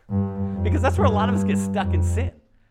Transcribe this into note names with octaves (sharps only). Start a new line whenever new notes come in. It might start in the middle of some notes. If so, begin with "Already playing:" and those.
G2
F2
G2
F2